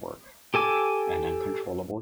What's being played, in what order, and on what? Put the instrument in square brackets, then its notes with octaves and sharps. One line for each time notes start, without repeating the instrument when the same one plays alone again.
[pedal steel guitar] G4 A4 G#5 D6 E6